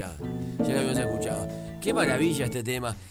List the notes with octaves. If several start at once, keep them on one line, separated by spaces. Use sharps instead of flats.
F2 B2
E1 A3 A#3 D#4 A4 D5
D#1 D#2 A3 D#5 A6
A1 E5
E3 C4 C#4 E4 G4 B4
E1 G#2 A3 G4 F6 C#7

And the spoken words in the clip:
Ya lo habíamos escuchado. Qué maravilla este tema.